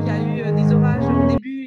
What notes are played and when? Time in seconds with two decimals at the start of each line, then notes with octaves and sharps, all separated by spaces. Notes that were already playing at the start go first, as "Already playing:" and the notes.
Already playing: G#2 D#3 A#3
0.40 G#2 D#3 G#3
0.94 E2 B2 A#3 C#4